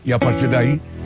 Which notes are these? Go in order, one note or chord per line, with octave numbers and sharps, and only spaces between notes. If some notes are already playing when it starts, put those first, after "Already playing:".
E3 C#4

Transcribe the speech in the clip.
E a partir daí,